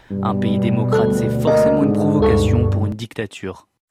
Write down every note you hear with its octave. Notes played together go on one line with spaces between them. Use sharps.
G2 B2 G3
D2 A4 F#6
A#3 D#5
G#2 D3
D2 G2 B2 A4 C#6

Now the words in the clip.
Un pays démocrate, c'est forcément une provocation pour une dictature.